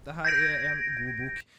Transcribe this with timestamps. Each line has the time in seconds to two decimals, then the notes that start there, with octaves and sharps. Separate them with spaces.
0.25 G6 G#6 A#6 D7